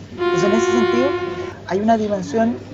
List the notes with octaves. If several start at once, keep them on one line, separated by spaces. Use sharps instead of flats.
F4 F#4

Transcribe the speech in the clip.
Entonces en ese sentido hay una dimensión